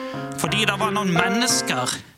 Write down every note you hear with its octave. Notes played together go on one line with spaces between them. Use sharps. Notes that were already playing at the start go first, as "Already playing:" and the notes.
Already playing: C4
C#3
C#2
G3
A#3 F5
C3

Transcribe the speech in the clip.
Fordi det var noen mennesker